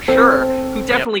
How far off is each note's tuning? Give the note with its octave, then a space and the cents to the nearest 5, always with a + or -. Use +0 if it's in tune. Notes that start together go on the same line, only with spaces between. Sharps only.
C4 +0 A4 +0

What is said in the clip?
Mhm. sure, who definitely